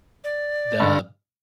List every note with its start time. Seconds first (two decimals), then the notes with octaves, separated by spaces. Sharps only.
0.24 D5
0.80 G2 D3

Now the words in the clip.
the